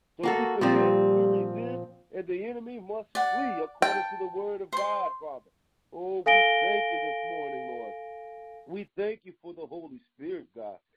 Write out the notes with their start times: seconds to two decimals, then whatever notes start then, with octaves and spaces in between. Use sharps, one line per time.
0.23 A#3 F#4 A4
0.61 A#2 F3 G3 C4
3.15 D5 F#5
3.82 G5 A5
4.72 C5 C6
6.26 A4 F5 G#5 A#6 D7 G7